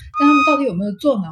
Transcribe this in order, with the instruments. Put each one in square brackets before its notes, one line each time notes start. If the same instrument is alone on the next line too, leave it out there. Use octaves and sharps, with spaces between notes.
[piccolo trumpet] D#6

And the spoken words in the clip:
但他们到底有没有做呢？